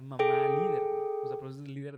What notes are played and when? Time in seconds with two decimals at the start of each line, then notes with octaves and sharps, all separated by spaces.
0.19 G#4 A4 G5